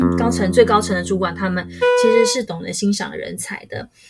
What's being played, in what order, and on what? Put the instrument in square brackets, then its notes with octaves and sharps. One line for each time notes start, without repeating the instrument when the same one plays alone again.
[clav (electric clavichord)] F2
[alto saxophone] B4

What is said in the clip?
高层最高层的主管他们其实是懂得欣赏人才的，